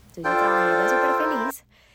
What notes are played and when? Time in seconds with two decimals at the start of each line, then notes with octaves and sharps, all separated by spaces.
0.24 D4 F4 A4 C5 G5
1.18 E4 A#4 E5